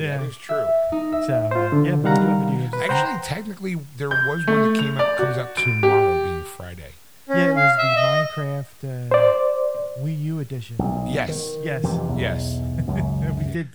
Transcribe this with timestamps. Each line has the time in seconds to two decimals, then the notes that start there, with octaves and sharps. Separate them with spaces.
0.18 D6
0.49 E5
0.92 D#4
1.12 E5
1.51 F4 C5
1.72 D3
2.04 D#3 G3 F5 F#5 A#5
2.73 B4
2.89 C5 F#5 G5 A#5 C6
4.11 G6
4.47 A3
4.79 F7
4.99 D5
5.19 F#4
5.57 D7
5.83 G4
7.29 C#4
7.56 F5
7.78 E5
7.97 D#5
9.11 C5 D5
10.79 B1
11.28 D#3
11.83 F2 C3 E3
12.08 B1 E2
12.88 C#2 F#2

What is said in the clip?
Yeah. That is true. so uh, yeah, but we do have video games. This week. Actually, technically, there was one that came out comes out tomorrow, being Friday. yeah, it was the Minecraft uh, Wii U edition. Yes, Yes, yes. we did.